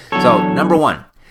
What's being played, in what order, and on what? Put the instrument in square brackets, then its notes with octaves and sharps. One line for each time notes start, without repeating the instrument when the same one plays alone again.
[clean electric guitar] E2 D3 F#3 A4 C#5